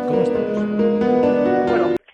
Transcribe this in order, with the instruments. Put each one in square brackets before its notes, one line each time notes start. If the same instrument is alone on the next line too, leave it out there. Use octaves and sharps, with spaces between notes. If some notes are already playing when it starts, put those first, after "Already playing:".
Already playing: [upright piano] B3 D4
A#3
G#3
G#3
A#3
B3
D4
F#4
F4